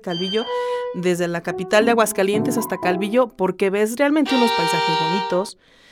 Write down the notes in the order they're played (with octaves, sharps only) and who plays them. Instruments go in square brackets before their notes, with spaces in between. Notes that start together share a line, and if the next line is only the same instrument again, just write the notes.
[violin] G6
B4
[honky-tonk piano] F#4
G#3 A3
B2 D3 E3 F#3 A3
B5 C6
E4 F4 G4 G#4
[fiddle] G4 A#4